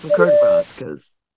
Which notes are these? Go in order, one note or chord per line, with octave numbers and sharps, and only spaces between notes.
D5
A4
D5